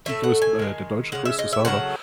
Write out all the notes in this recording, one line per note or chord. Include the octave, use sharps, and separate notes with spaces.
A2 F#3 A3 E5
F#5
G#5
D#3 G#3
C#3 G#3 F#5
E5
D#5
E5
C#3 F#3 A3 F#5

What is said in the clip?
die größten, äh, der deutsche größte Server,